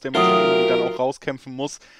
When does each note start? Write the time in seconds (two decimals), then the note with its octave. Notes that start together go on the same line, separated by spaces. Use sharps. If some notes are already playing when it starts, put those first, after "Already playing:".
0.15 F#3 A3 D#4 F4 G4 A#4 F#5 D#6